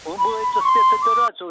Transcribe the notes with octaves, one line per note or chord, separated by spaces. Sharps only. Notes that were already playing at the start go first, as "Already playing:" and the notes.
B5
C#6
C6
D6